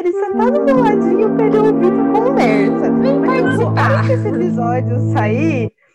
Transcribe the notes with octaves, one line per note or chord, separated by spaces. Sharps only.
G4
A#3
C#4
E3
G4
A#3
C#4
E3
G4
A#3
C#4
E3
G4
A#3
C#4
E3
A2
E3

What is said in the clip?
ele sentar do meu ladinho pra ele ouvir tua conversa. Vem Mas eu vou, antes desse episódio sair,